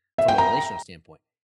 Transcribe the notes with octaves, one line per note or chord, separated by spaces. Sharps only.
E5
G5
A#5